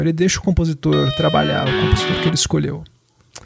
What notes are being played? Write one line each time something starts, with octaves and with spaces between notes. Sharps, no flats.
D#5
A3
G#2 F#4
E2 D4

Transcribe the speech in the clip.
Ele deixa o compositor trabalhar, o compositor que ele escolheu.